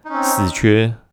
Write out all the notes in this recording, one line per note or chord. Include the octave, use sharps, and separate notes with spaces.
C4 C#4 D#4